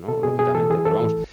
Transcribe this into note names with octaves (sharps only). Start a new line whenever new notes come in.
B2 A4
B2 G#4
B2 G#4
E3 A4
E3 G#4
E3 A4
A2